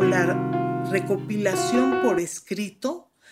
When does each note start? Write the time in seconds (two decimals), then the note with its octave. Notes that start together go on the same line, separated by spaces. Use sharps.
0.01 C3 D#3 G3 F#4
0.27 F4
0.53 F4
1.53 F#4
1.57 F4
1.74 F#4
1.92 F#4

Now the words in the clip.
la recopilación por escrito